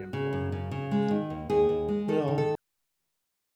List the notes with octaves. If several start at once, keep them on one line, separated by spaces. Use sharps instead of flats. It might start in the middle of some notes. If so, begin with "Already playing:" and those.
Already playing: F#4
C#3
F#2
C#3
C#3
G#3
D#3
D#2
D#2 G#4
D#2
G#3
D#3 A4
D#3
A4